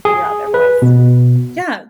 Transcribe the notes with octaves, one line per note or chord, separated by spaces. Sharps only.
G#4
B4
B2